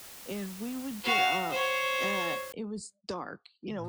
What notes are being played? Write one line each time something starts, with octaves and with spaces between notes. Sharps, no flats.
F#4 F5
C5 C#5